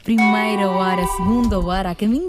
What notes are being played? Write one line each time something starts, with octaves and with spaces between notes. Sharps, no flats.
F#4 G4 B5